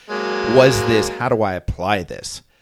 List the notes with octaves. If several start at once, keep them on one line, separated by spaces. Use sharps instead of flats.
F#3 G#3 A#3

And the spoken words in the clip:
was this, how do I apply this?